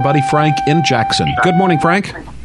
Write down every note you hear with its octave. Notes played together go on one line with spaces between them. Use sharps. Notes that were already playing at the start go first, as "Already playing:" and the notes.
Already playing: G5
F#5
G5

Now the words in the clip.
buddy Frank in Jackson. Good morning, Frank.